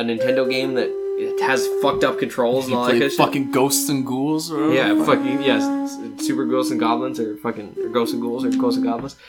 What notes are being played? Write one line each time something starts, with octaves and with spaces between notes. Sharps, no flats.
C5
G4
F4
G4
F4
C#4
D#4
D#4
C#4
D#4
G4
F4
D#4
C#4
C4